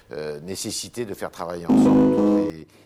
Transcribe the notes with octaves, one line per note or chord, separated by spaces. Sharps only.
G#1 A#3 B3
B4
G#2